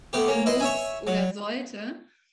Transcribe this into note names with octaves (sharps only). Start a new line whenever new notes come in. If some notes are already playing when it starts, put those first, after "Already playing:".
A3 B3 G4
A#3 C#4
E4 B4 D#5 C6
C#5 E5 G#5
F#3